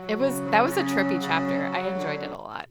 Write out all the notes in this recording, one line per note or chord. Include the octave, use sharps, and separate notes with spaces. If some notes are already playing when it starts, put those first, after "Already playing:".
Already playing: F#3
C#3
F#3
C#3
F#3
C#3
F#3
F#3
D3